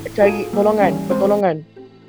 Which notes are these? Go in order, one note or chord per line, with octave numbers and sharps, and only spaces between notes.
F4 F#4 G#4 A4
G3 A#3
E3 G3 C#4
G#3 C4 C5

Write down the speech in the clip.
cari tolongan, pertolongan.